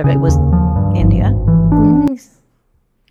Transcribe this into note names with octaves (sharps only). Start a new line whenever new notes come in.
C#3
D#2
F3
G2
G#1
G#1
E3
D4